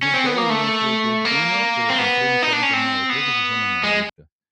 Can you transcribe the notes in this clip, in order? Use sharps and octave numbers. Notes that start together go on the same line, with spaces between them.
C#4
C4
B3
A#3
A3
A#3
C4
B3
D#4
D4
C#4
C4
B3
G#3